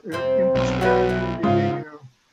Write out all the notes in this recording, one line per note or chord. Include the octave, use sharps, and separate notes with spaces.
F2 C3 C4
B1
B2 E3 F#3 F#4 B4
E3 B3
G#2 C#3 G#3 F4